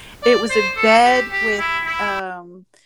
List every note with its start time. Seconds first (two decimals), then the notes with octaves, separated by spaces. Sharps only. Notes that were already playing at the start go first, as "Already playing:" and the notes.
0.23 D5
0.50 C5
0.77 A4
1.05 G4
1.32 G4
1.59 E4
1.87 E4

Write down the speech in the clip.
It was a bed with um